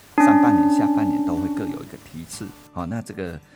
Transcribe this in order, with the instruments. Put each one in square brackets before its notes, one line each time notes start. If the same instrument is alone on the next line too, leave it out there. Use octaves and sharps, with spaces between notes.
[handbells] C#4 D4